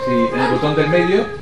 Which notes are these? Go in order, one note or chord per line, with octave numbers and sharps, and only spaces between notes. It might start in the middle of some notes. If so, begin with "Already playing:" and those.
Already playing: C5
G#4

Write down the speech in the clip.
Si en el botón del medio,